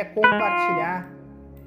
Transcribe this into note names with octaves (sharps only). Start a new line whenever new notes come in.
B4
G#3
F4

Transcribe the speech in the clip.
é compartilhar.